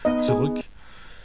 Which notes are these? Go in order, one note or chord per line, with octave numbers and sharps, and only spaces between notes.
B3 D#4 D#5
G#4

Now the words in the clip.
zurück?